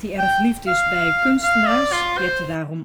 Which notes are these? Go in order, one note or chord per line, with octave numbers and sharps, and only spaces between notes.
G5
F5
F5
D5
F4
C5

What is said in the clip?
die erg geliefd is bij kunstenaars. Je hebt er daarom